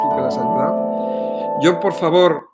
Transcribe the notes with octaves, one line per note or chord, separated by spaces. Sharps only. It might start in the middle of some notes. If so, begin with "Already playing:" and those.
Already playing: D3 A3 D4 A5 B5
F#2 F#5
E5
D3 A3 D4
D5
C3
E3 B3 D4
C3
E3 B3 D4
C3 A5
F#5
F#3 B3 D4
D5
C3
F#3 B3 D4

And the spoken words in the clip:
tú que le has ayudado. Yo, por favor,